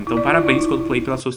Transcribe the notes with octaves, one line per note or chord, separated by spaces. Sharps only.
E4
D5
F4
E4
D#4